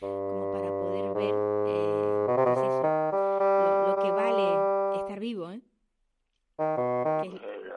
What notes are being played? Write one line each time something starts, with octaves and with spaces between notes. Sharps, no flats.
G2
G#2
B2
C3
B2
C3
D#3
G3
G3
G3
D#3
B2
D#3